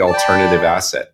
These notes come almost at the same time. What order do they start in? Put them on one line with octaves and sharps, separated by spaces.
A5 D5 G5 B5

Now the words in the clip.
alternative asset.